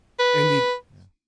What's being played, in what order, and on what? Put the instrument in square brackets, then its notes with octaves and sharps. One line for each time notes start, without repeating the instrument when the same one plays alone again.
[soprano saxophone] B4